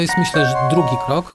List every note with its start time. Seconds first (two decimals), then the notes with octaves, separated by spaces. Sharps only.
0.09 F#5 A#5
0.34 C#5 D#5 F#5 G6
0.54 C6
0.76 A#5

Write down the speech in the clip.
jest myślę, że drugi krok,